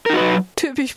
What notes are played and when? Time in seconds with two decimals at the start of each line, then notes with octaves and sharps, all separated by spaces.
0.06 A#4
0.10 D#4
0.13 F#4
0.17 B4
0.20 F#3